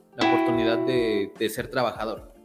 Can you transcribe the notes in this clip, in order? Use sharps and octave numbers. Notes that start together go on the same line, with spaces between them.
E4 F#4 F#5 G5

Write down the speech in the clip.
la oportunidad de, de, ser trabajador.